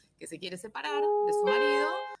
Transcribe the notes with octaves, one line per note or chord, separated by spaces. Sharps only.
G#4
C5